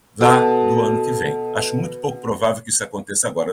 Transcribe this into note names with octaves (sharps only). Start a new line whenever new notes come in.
B2 A4 A5